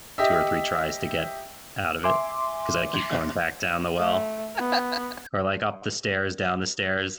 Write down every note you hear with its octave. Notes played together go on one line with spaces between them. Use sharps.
G4 D#5 E5
E5 G#5 C6 D6
A3
B3